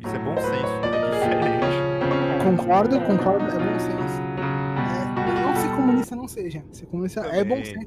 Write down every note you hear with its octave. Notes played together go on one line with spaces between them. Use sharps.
A2 F#3
C5
A2 F#3 B4
C#5
A#2 F3 D5
D#5
A#4
G#4
A#2 F3 G4
G4
C#3 F3 C#4
C#3 F3 C4
C#4
C4
A#2 F3
A#2 F3 B3
C4
D#4
B2 F#3 D4
D#4
B2 F#3 F4
C#3 F#3
C#3 F#3
B2 G3
B2 G3 F#4
F4
F#4
G4
B2 G3 A4
A#4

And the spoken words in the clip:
Isso é bom senso. É diferente. concordo, É. concordo, é bom senso. É, não, não que ser comunista não seja, ser comunista é bom Também, senso.